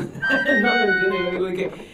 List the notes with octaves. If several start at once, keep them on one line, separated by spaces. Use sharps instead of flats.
G6
A#6
F#5
F#6
C6